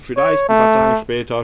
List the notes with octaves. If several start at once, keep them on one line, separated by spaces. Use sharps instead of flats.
C#5
A3